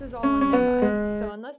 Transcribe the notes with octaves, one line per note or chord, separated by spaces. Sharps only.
C#4
C#4
B3
G#3